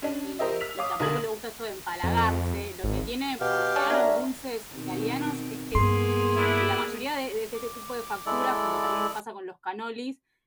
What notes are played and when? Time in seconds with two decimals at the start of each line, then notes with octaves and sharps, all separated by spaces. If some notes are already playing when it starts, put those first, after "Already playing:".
0.02 C#4 D4
0.39 G4 A#4 C5 D#5 E5
0.61 E6 B6 F7
0.77 C#5 F5 D6 D#6
1.00 B1 D3 A#4 D#6 G#6 F#7
2.03 F2
2.84 G#1
3.41 B2 G4 F5
3.76 C#4 D4
3.90 F#3 C#4 D4 A#4 E5
4.73 B2 D#3 C4
5.75 G2 A#3 B3 G#4 C6
6.36 D4 E4
7.55 D6
8.26 G#3 E4 A4 D5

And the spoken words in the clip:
y, tampoco le gusta esto de empalagarse. Lo que tiene, por lo general, los dulces italianos es que la mayoría de, este tipo de facturas, como también pasa con los canolis,